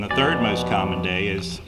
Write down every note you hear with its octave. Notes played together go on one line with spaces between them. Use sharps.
D#2 B2 F3 D5 G#5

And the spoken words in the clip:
the third most common day is